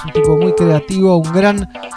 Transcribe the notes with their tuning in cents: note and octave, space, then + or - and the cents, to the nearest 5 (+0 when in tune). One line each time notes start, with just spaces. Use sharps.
A4 -20